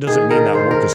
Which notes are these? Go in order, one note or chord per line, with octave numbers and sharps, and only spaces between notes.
D#3 G#4
D#3 A#4
D#3 C5
A#4